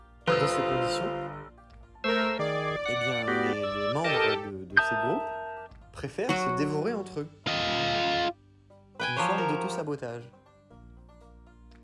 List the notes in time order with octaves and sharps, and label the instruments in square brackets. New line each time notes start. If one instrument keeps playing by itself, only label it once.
[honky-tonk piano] G1 D#6 E6 [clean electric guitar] F4 [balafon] B4 [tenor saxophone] C5
[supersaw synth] A3 A#4 [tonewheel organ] C5 E6
[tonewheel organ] D#3 G#4 [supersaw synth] D5
[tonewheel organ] F#5
B3 F#4 G4
E6
[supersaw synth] G4 A4 [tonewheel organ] A#4 D#5 A5
[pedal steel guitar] A#4 E5 A5 D#6 G6
[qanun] F#3 F#4
[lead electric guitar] F4 D#5
[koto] B4 G5 G#5
F3 F#3 G4 C5 C#5
A#4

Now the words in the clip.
dans ces conditions, eh bien, les, membres de, ces groupes préfèrent se dévorer entre eux. Une forme d'auto-sabotage.